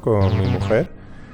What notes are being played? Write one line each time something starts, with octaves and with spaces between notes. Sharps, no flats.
G2
A2
B2
G2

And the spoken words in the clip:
con mi mujer.